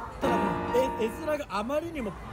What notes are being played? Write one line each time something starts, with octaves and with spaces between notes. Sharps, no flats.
F#2 F3 A#3 D4 A#5
B5
A#5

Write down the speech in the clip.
ただもう、絵絵面があまりにも